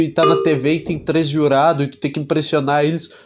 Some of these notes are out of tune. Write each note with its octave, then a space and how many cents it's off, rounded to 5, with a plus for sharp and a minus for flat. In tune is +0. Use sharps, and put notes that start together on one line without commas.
G4 -20 A#4 -35 D6 +45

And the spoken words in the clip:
e tá na TV e tem três jurados e tu tem que impressionar eles.